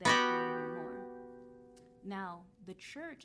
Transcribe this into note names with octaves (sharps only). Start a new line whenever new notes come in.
B3 F#4 G4